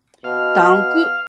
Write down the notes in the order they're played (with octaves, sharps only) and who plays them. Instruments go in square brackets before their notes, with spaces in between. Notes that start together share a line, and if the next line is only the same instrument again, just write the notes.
[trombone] B2 [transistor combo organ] F5